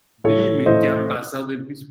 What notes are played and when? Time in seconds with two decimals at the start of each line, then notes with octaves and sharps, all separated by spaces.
0.24 A2 A4 C#5
0.66 A2 C5 D#5